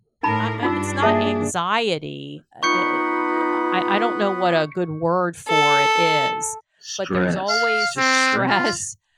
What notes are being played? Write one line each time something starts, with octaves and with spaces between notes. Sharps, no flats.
A2 D#4 A#4 A5 B5
G2 D4 D#4 F4 E6
A#3 G#4 E5 A5
B3 D#4 F4 B4 B5 C#6 G6 C#7
A4
F5
C4
F4